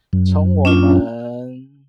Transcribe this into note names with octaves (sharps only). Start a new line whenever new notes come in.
F#2
C#4 D4 F4